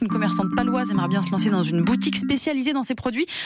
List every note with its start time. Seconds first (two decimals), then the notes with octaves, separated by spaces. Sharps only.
0.10 F3 A3 D4 D6
0.21 D6
0.31 D6
0.42 E6
0.52 G3 D4 D6
0.67 E6
0.81 D6
0.94 D3 F3 C4 C6
1.37 E3 A3 D4
1.80 G3 C4
2.23 C4